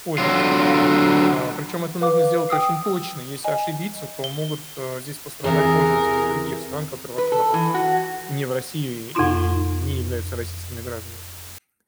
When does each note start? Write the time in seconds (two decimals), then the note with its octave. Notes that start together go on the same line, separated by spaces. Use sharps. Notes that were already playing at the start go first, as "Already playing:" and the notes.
0.18 D3 F#3 F4
2.01 B4 F5 D6
2.49 G5 D#6 E6 C7
3.44 D#5 G#5
4.24 G7
5.44 E2 C3 E3 G#4 A#4
7.18 B4
7.32 A4
7.54 E3
7.74 F#4
9.15 F2 C3 D#4 F4 C6